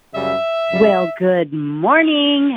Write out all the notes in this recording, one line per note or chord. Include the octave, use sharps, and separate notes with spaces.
F#2 C#3 G3 E5
F#2 C#3 G3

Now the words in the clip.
Well, good morning.